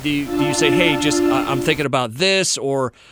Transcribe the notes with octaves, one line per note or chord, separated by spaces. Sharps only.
D4 F4 A5 E6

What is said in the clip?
do you, do you say, hey, just I'm thinking about this, or